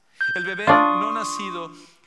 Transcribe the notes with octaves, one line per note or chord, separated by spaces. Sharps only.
G6
D4 F4 C6 C#6 D#6